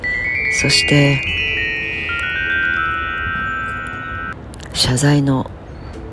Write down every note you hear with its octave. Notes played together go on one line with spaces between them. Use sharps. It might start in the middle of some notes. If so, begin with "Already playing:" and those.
B6
C7
B6 C#7
C7 D7
B6 C#7
C#7 D#7
D#7 F7
E7 F#7
D#7 F7
D7 E7
A#6
F6
F#6
G6
G6
F#6
E6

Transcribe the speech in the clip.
そして謝罪の